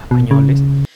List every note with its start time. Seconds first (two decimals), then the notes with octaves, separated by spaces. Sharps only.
0.11 B2
0.31 C#3